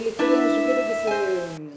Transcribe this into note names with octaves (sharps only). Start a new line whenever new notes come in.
D4 E4 B4 E5
C5 G#5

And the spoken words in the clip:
la historia de un sujeto que se,